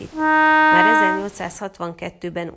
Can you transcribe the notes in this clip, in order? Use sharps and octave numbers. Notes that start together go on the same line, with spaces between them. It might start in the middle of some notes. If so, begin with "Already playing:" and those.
D#4